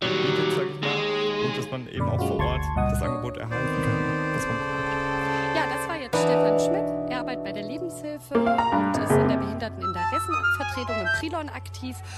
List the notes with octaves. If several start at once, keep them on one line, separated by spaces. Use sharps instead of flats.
D#3 F#3 G3
D#2 G#3
F#2 A#2 D3 D5 B5
F#3 G#3 C#4 F4 F#4
G1 D2 A5 C6 C#6 G#6
C#2 G2 A#2 D#5 F#5 D#6
D4 C#5 D#5
D#3 B3 C4 C5 D5
C#3 A4
E3 F#3 D4 D#4 B4
A#3
F5
A#5
G2
G#1
F#1
C3
E6
A5
E6
D#6
F6
G#5
C6
E5
G6